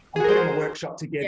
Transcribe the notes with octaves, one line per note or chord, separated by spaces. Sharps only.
F#4 G#4 A#4 C5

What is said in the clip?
I'm putting a workshop together.